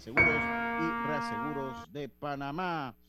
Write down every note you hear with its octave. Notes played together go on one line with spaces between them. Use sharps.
A#3 C#7